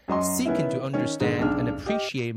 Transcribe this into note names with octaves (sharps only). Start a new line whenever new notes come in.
F#2 F#3 D#5 C6
D#3 B3 C#4 E4
D#3 C#4 C#5
G#2 D3 D#3
B1 C#3 D4 F6
G4 D#5 G5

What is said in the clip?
Seeking to understand and appreciate